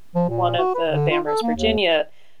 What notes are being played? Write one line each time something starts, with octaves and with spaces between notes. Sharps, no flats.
F3
A#2
F#4
B4
D3
F4
A4
A#3
D#2